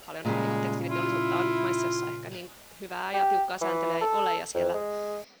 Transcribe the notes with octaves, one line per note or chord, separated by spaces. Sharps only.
A#2 C#3 G3 G#3
E4 F4
G4
E3
A4
F2
G#3